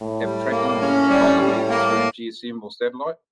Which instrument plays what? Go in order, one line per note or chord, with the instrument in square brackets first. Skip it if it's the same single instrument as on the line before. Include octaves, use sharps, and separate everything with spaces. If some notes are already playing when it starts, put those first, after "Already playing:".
Already playing: [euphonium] A2
[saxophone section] G3
A#3
C#4
G3
G3
A#3